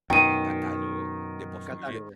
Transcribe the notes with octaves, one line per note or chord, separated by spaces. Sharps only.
F#2 B2 D#3 G5 D#7